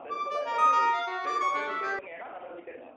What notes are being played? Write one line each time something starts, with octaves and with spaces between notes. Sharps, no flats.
D6
D5
A#4
D#6
A#4
F5
F#4
D6
C#6
D4
E5
G4